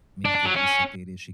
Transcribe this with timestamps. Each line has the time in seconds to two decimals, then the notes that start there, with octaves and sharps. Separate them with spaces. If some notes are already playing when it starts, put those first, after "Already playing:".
0.25 D4
0.35 D4
0.45 F#3
0.56 C#4